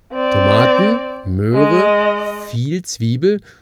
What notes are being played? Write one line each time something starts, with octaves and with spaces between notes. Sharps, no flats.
C4 D5
G#3 D#5